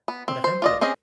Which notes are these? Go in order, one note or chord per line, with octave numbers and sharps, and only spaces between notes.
B3
C4
C5
F4 D5 D#5
C4 C#4 G4 G#4 D#5